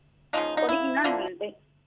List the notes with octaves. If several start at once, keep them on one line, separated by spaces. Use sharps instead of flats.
C#3 F3 A#3 D#4
D#4
E4
D3 F3 A#3